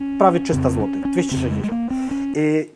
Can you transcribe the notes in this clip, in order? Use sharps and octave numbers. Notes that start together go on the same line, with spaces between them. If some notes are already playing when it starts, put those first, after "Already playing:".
Already playing: C#4
F2 C#3 C4
C#4
C#4
F2 C#3 C4
G#3
G#3
A#3
C4
C#4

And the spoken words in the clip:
prawie 300 zł, 260. Yy,